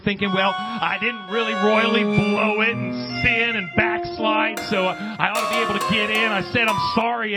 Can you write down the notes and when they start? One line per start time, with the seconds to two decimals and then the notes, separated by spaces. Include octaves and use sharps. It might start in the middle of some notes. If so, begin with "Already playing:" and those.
0.21 F#5 C#6
1.30 C#5 F#5
1.72 G#3 D6
2.11 D6
2.70 B2
3.10 F5
3.75 F4
4.18 D#4
4.57 F5
5.35 D#5 E5 C#6
5.53 F4
5.81 C5 C#5
6.15 F4
6.68 B5 D6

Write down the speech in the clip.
thinking, well, I didn't really royally blow it and sin and backslide, so I ought to be able to get in. I said I'm sorry